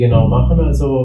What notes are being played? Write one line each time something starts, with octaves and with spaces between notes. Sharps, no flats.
F#1 C#3 G3
B1